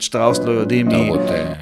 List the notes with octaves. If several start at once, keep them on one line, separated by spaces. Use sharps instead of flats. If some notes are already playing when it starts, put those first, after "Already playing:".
D#5
C#5
A#2 F#3 B4
A#2 F#3
A#2 F#3 D#5
D#5
A#2 C#5
F#3
D#5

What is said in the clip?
שטראוס לא יודעים... תרבות היא...